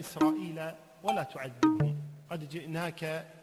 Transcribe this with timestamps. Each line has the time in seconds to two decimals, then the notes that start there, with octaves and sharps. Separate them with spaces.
0.21 D#4
1.08 G5
1.63 D#4
1.80 D3